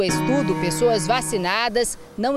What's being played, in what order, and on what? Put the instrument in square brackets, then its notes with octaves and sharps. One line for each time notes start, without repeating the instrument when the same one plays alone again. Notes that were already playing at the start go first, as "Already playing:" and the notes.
[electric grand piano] D#3 [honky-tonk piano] F#3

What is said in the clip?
o estudo, pessoas vacinadas não